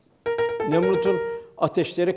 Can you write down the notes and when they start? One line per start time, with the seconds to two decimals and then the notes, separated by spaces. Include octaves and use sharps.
0.26 A#4
0.38 A#4
0.49 A#4
0.60 A4
0.72 A4
0.83 A#4
0.94 A#4
1.05 A#4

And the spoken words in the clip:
Nemrut'un ateşleri